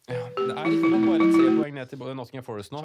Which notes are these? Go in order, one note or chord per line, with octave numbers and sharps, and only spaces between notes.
E3 B4
A3 C4 G4
E3 E4
E4
A3 C4
E4
F#3 E4
E4
F#4
A3